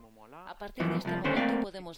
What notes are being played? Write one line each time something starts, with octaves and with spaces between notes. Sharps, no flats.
F#2 E3 F3
C2 F3
D#2 D3 C#4 C5
A3 A#3 C4 D5 F5